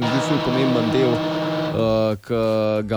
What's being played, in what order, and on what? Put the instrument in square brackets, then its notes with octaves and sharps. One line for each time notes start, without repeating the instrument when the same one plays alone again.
[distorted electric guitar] D#3 E3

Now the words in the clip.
mi zdi ful pomemben del, uh, ki ga